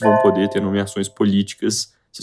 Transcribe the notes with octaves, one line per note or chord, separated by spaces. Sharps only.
C5 D#5 E5 A5 C6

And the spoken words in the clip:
vão poder ter nomeações políticas, se